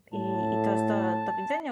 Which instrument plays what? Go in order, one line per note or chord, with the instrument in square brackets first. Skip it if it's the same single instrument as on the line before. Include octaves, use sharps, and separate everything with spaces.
[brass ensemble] A2 [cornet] A5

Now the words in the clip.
i, i to jest to, to widzenie,